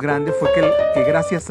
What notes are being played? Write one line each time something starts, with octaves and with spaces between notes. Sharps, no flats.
A4
C5
C#5
D5
D#5
D5